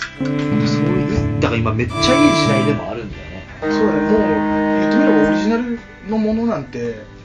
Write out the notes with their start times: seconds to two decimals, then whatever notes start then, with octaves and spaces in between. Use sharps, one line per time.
0.20 D3 C4
0.51 B2 G#3 A3
1.12 E1 F2 A2
1.93 D3 E4 D6
2.46 A#2 G#3
3.63 D#3 G#3 D#4